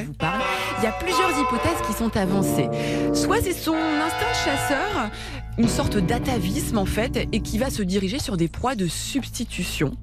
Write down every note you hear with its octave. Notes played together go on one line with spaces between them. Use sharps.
C4
F#3 B3
B3 A4
A2
D2 A#2
D#4 A4 B4 F5 F#5 G#5
B1 B2 D3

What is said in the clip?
qui vous parle. Il y a plusieurs hypothèses qui sont avancées. Soit c'est son instinct de chasseur, une sorte d'atavisme en fait, et qui va se diriger sur des proies de substitution.